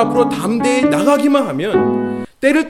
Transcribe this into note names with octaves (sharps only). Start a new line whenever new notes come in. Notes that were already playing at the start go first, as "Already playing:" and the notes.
Already playing: D3 G#3 B3
C#4
C#4
D4
A2 G#3 B3 F#4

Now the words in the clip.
앞으로 담대히 나가기만 하면 때를